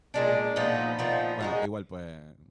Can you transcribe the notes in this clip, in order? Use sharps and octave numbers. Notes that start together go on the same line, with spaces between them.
A#2 G#3 D4
A#2 F3 B3 D#4
A#2 F3 B3 D#4
G#3 D#4 F#4